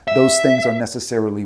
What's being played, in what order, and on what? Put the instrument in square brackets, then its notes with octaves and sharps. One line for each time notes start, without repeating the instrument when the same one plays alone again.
[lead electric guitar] E5